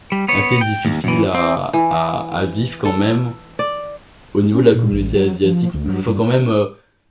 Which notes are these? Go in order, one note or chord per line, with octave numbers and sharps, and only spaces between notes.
G3
B3 C#5
G5
D#2
F#2 E3
C4
E3
A4
D5
C#4
A#2
A1
F#3
F3
D2
F#3
G2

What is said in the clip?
assez difficile à, à à vivre quand même au niveau de la communauté asiatique. Je me sens quand même euh,